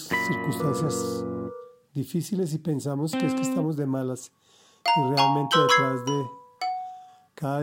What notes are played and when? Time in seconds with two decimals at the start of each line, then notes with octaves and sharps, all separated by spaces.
0.11 F#2 A#2 B5
0.60 A#4 B4 D6
3.13 C4
4.86 F5 A#5
5.17 F5 G#5 A#5 C#6
5.51 B4 C6 E6 G6 F#7 G7
5.69 B5 C#6 E6 G#6 C7
6.07 B5
6.62 F#5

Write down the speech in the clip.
circunstancias difíciles y pensamos que es que estamos de malas y realmente detrás de cada